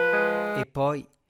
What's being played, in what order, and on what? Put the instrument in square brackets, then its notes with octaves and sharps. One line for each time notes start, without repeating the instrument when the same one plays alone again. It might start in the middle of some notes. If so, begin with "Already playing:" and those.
Already playing: [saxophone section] F3 B4
G#3